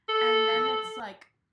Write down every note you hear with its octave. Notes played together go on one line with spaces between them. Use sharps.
A4